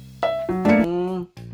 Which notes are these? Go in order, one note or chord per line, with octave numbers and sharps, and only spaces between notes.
E5
F#3
A3 A#3 D4 C#7